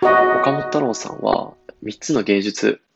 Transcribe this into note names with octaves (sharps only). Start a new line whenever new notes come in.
F#4 D#5